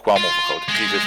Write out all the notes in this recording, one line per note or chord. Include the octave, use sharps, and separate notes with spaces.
F4
G#3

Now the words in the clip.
kwam of een grote crisis